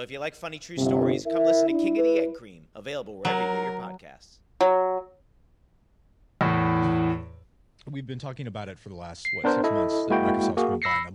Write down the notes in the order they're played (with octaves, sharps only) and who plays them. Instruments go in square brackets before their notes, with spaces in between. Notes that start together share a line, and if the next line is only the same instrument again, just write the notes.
[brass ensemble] G1 [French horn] C3
[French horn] E4 [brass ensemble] A#4 E5
[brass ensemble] D4
B4
[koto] F#3 [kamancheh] A#4
[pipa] F#3
[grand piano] E2 A2
[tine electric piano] C7
B3 D4 A#4 C5
E4 A4 D#5
G#3 A#3 E4 F#4 G5
A#3 F#4 G#4
B5 E6 A#6 C7 C#7